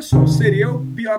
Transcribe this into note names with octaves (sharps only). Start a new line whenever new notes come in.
C3 D#3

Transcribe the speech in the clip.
só, seria a